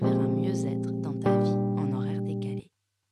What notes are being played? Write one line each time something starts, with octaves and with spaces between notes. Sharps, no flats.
A#2 F3 G#3 C4 G4
A#2 G3 D4 G4